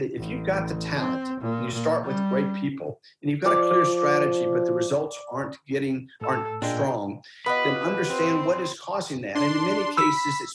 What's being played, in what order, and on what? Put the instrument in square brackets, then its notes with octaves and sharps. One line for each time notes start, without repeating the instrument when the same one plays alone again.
[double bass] A1
C4
A#2
A#2
G3
[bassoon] F3 [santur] D5
[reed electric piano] A2 E6 [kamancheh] A4
[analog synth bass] A#2 [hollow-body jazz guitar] G#3 D4 [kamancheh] G5
[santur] B3 [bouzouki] F4 G4 D#5 [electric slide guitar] B4
[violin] C4 C5
[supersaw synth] D4 C6
[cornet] B5 [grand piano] E6 [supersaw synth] B6